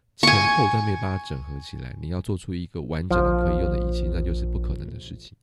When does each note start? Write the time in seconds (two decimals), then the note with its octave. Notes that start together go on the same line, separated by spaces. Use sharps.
0.23 G#5 C#6
3.11 A#1 F3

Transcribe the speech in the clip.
前后端没有办法整合起来，你要做出一个完整的可以用的仪器，那就是不可能的事情。